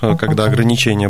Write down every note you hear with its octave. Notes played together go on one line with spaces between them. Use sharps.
E3
D#3
C3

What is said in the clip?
э, когда ограничения